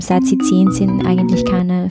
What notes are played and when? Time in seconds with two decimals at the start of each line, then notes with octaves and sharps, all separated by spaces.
0.11 C4
0.40 D#4
0.67 B2
0.88 B3
1.01 F#4
1.18 A#3
1.33 B4
1.46 D#6